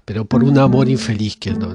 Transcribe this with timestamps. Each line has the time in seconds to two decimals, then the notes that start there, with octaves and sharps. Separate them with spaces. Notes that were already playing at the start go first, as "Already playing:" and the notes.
0.32 A#3
0.66 G3
0.72 A3
1.50 A3